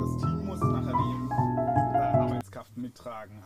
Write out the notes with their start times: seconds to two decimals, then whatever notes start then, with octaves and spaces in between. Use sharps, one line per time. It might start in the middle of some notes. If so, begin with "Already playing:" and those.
Already playing: E1 E2 B2 C6
0.23 E1 E6
0.61 E2 B2 D6
0.93 B5
0.99 B1 C6
1.31 G#5
1.38 B2 A5
1.57 E5
1.67 F5
1.76 B1 G#5
1.94 F5
2.14 B2 E5